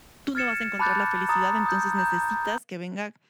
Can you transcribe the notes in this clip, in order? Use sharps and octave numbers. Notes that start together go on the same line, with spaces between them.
F6 G#6 A6 C#7 E7
A5 B5 D6 F#6 G6 A6
A#5 D#6 A6
D#6 G6
A#5 G6